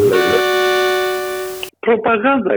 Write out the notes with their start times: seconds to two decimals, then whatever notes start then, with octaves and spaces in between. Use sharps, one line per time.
0.13 F#4 D5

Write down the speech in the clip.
λέτε. Προπαγάνδα